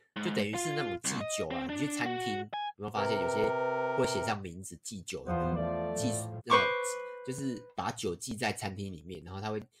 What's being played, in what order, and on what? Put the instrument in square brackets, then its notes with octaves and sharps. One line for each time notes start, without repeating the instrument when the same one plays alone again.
[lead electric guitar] G#2
F4
C2
D#5
C4
D4
F#4
G#5
[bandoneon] C3 A#4 [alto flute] B4
[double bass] E2 F3 [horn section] B3 C5
[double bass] F3 [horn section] A3 D5
[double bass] A2 F3
[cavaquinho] B4 C5 C#6 D6